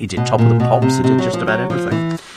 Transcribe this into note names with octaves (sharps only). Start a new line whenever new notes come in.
B2
A#2
B2
C3
C3
F#3
F3
F#3
F3
E3